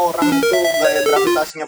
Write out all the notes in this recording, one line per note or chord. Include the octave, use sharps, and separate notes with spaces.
D4
C#4
A#4
E5
E5
E5
C#5
C#5
A4
G4
F4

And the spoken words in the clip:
orang itu gaya gravitasinya